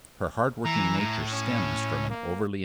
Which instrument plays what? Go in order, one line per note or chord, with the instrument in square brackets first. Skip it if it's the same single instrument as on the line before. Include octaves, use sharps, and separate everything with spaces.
[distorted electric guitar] E3 [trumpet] A#5
[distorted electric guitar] A2 [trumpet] A#5
[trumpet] C#4
A#3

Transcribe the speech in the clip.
her hardworking nature stems from an overly